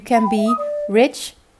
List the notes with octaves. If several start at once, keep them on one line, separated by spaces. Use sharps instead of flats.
B5
G5
E5
D#6
D5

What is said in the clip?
can be rich,